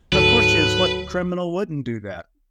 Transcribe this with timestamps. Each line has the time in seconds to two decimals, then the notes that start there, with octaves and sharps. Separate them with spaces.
0.12 D2 G#2 F#3 A4 B4